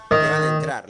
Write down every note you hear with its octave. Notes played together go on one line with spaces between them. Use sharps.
D#3